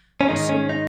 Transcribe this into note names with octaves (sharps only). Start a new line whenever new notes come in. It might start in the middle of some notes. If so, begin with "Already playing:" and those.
C#4
G#2 D#3 G#3 D#4
C#4
D#4